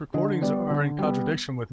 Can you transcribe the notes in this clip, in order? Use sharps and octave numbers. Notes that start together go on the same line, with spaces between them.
D3 D#5
G3 B3 D5
D3
G3 B3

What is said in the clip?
recordings are in contradiction with